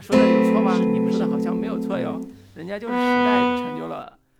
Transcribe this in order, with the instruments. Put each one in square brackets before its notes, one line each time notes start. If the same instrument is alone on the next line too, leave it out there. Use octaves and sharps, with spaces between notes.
[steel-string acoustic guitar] F#3 A3 C4 B4
[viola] B3